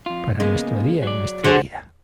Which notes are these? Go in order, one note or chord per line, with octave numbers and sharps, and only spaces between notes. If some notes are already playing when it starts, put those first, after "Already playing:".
F2 F4
C#3 G#3 A#3 B3
F#3 D5
D3 F#4 G#4 C5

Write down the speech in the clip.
para nuestro día y nuestra vida.